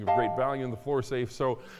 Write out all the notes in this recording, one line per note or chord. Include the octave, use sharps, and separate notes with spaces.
G4 D#5 F5 A5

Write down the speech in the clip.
of great value in the floor safe, so